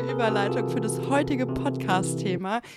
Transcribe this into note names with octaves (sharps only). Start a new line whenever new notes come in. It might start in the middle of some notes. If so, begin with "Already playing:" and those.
Already playing: C3 A4 B4
G#4 A#4
A4
C3 F#4 G#4
F4 G4
E3
C3
C3
E3